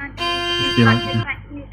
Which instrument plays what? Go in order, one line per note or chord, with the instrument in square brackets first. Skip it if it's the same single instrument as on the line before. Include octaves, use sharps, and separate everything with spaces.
[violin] F4 G6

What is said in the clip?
di bikin Istilah- praktek teknik